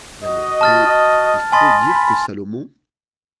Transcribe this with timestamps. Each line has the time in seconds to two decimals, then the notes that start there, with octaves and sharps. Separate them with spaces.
0.24 F#4 D#5
0.61 A5 F6 A6
1.52 D#5 G#5 A5 B5 C6 A6
1.88 B5